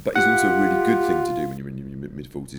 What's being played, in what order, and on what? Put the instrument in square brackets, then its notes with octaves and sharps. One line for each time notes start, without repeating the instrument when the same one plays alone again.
[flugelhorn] F4 [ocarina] G4 [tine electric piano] F#5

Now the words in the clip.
But is also a really good thing to do when you're in your mid 40s